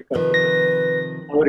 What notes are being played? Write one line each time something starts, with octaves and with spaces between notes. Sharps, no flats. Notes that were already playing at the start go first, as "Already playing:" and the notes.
C3 D#3 F3 B4
A#6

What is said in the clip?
கருத்துக்கள். அவர்